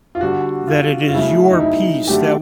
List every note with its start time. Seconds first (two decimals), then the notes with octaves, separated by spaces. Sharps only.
0.15 F4
0.21 D3 G3 F#4
0.67 F4
1.08 F4
1.14 C#3 F#3 A3 E4
1.51 D#4
1.60 E4
2.07 D3 F#3 A3 G4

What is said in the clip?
that it is your peace that